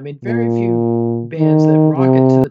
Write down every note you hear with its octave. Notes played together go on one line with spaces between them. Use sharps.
A#2
D#3
C3